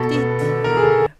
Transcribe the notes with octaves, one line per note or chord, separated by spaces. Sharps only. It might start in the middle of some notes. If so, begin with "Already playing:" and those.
Already playing: B2 A4
B3
D3
B3 A#4
G#4
A4